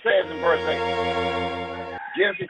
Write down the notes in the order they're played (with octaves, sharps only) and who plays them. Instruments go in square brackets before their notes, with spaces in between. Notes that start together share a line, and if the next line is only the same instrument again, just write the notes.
[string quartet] F2 A#4 C#5 F5